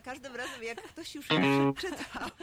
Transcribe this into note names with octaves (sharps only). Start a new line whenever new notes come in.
D#3
F#2
C#3